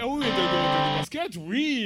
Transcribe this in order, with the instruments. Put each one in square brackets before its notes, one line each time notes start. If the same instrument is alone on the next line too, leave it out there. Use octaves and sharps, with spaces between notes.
[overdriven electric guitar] D3 G3 [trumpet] C4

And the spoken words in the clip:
Ah oui, de, de, de, de basket, oui.